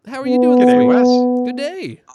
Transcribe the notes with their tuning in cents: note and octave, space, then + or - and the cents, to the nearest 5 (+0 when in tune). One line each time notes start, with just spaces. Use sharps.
B3 +10